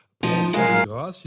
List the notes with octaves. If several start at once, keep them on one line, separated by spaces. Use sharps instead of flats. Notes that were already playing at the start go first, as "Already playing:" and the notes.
F3 D#4
F#3 G#3 A#4 F5 G#5